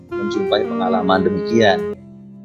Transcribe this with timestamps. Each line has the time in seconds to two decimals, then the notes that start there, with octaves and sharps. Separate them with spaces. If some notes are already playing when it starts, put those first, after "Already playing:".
0.12 F4
0.35 G4
0.65 A#3
0.85 A#3
0.96 G#3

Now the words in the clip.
menjumpai pengalaman demikian.